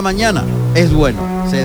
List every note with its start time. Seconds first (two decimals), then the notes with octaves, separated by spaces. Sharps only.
0.12 B1
1.16 F#3